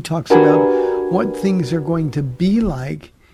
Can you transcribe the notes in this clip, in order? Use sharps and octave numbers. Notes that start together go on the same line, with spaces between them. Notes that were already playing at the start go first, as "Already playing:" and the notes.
D4 F#4 G4 A#4 B4 G#5